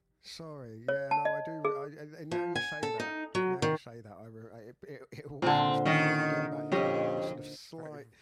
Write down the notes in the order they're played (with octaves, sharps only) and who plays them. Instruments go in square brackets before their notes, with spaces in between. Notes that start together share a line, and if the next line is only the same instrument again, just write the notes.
[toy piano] C#5
A5
D#5
G#4
[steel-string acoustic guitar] F3
G#5
A4
D#4
F#3
D#3
[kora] A#2 D3 [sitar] C4
[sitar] D#3 [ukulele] C#4 D#5 G5
[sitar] F2 [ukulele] C#4 G4 D#5